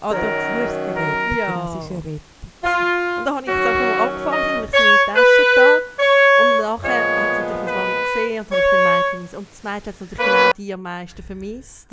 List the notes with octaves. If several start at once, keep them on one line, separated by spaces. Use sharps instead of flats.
F#2 D#3 F#3 C#4 A#4
A#4
F4
D#3 F#3 C#4 F#4
D#5
C#5
B4
C#5
A#2 F3 G#3 B3 C#5
B4
C#5
B2 A#3 C#4 B4